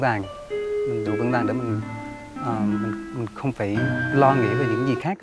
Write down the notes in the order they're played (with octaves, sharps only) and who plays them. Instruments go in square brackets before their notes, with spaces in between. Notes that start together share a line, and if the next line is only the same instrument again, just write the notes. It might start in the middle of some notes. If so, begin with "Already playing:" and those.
[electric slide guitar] D5
G#4
E4
C4
A2
D4
C4
G#3
E4
[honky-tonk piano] B1 G6
[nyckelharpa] F#4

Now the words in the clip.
vàng. Mình đủ vững vàng để mình ờ, mình mình không phải lo nghĩ về những gì khác